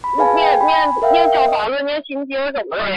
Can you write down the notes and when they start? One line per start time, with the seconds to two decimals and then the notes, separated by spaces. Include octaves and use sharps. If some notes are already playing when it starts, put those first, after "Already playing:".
0.04 B5
0.18 G#4 B4 F5 G#5 A5
0.41 G5 G#5
0.56 G#5 B5
1.02 A#4 E5 F5 G5
1.48 D#5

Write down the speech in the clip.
念念念小房子、念心经什么的呀？